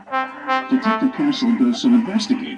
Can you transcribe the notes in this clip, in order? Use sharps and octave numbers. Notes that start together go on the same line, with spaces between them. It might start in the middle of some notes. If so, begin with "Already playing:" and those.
C4
C4
A3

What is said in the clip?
Detective Castle does some investigating.